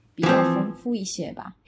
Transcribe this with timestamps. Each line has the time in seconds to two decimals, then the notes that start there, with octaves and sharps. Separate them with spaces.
0.23 E3
0.26 F3
0.29 C4